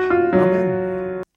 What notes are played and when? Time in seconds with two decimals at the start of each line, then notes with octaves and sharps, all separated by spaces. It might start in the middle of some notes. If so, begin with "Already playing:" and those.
Already playing: F#4
0.10 F4
0.33 F#3